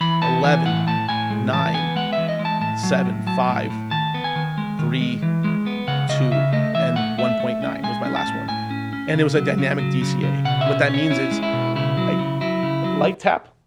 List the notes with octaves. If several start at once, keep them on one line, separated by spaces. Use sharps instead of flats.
E3 B5
B3 A5
E3 G#5
A2 F#5
A2 A5
A2 G#5
G#3
E3 A5
B3 G#5
G#3 F#5
E3 E5
D#5
G#3
A5
A2 A5
F#3
A2
F#3 A5
A2
A2
D#3 A5
B3
G#5
D#3
G#3
D#3
G#3
E3
G#3
B3
C#3 F#5
C#3 D#5
C#3 E5
A3 D#5
E3 E5
A3 F#5
A3 E5
A3
C#4
G#3 G#5
C#4
A5
A2
A2 G#5
C#4
C#4
C#3
F#3
C#3
F#3
C#3
C#3
B2 F#5
C#4 E5
C#4
C#5
C#4 E4
G#3
E4
B2
C#3 E4
F#3
C#3
F#3 E4
C#3
F#3